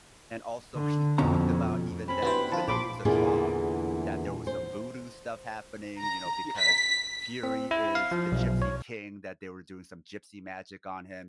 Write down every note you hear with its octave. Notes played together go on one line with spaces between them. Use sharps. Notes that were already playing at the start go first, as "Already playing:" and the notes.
D3
F2 B2 C#4 A#5
C4 C#4 B5
B3 D4 E4 F#4 G4 C5
F3 F4 A5
A#1 B5 C6 D6
E2 A#2 D3 E3 G#4
C5
A#5
B6
C4
E4
F5
F3
B1
C#5